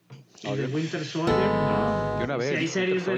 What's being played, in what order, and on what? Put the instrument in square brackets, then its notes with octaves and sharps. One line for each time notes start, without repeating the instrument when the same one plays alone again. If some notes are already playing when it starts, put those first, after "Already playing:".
[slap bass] G#1 D3 [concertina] G#3 [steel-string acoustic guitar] B3 [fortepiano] A4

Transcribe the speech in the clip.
y de Winter Soldier, ¿no? De una vez, Si hay Winter series de.